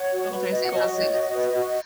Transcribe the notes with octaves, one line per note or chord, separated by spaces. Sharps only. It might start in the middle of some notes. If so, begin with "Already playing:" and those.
Already playing: C#5 F#5
F#4
B4
F#4 D#5
F#5
F#4 D#5
C#5
F#4
B4
F#4